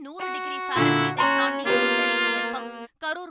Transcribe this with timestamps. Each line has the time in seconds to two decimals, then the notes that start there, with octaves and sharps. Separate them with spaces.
0.20 F#4
0.75 A#2 D3 E4
1.18 C#4 F#4 A#5 C6 C#6
1.66 A#3 B3 F4 G4